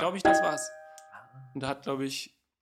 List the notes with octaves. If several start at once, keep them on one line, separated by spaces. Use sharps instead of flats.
D#5 G5 G#6